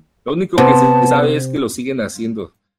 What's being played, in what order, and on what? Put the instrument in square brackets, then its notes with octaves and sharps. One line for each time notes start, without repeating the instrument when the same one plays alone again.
[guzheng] C3 [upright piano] B3 [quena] A5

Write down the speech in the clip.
Lo único que se sabe es que lo siguen haciendo.